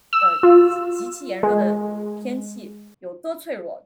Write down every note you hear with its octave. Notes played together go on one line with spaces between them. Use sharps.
E6
F4
G#3